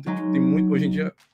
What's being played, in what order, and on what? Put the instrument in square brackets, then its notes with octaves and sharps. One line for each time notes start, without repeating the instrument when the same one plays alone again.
[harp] F#3 G#3 D#4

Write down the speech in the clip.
tem, tem muito. Hoje em dia,